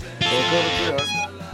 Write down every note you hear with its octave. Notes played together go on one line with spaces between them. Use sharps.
F4 A4
G#5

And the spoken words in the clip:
בוקר מצוין.